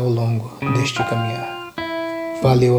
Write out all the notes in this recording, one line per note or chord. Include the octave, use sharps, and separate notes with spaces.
C#3 D#6 D7
F4 G5 F6
E4 E5
C2 A#3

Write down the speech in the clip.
ao longo deste caminhar. Valeu